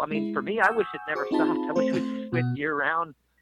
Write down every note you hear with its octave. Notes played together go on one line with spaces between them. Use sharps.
G#3 E4
F#5 G#5 C#6 D#6 E6 G6
F#4 G#4 C5 C#6 D6
C4 D#4 F4 G#4 A5 B5
A3 C4 C5
B2 F#4